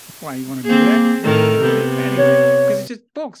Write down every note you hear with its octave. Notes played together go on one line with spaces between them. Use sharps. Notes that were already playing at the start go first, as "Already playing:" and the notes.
A#3 C4 G#4
A2 D#3 A4 A#4
C3 B3
C#5